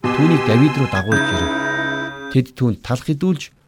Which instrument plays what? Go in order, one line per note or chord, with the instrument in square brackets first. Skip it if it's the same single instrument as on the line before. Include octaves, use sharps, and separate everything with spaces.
[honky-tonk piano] B2 [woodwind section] G4 [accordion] G#5 C6 E6
[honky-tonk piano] G#6
[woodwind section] C#2 G#3 D#4 [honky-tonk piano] C#3 [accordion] E4 [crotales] G6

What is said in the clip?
Түүнийг Давид руу дагуулж ирэв. Тэд түүнд талх идүүлж